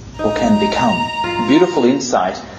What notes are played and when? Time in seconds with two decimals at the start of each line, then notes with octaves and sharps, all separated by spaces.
0.19 D#4 A#5
1.24 F4